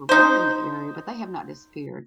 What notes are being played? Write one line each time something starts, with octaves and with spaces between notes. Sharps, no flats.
D#4 C5